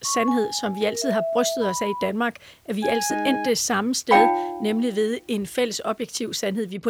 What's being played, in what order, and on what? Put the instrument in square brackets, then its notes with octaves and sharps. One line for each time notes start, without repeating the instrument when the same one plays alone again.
[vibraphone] C#6
G#5
A#4
E5
B5
[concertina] G#5
[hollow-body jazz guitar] G#3 D#4
[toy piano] D#4 F4 C#5 F5 G5 B5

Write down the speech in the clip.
sandhed, som vi altid har brystet os af i Danmark, at vi altid endte det samme sted, nemlig ved en fælles objektiv sandhed, vi på